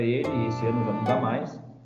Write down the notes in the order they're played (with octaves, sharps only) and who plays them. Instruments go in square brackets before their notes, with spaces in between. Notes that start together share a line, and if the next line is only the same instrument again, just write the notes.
[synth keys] A1 F#2 [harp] A#2 [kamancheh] D4 [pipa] A#4 C5 E5
[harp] A#1
[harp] F#3 [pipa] G#4 F#5 [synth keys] B4 A6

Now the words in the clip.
ele e esse ano já não dá mais.